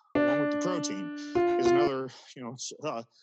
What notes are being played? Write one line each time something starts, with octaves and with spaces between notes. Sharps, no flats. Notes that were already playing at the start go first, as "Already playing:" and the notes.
D4
F4
F4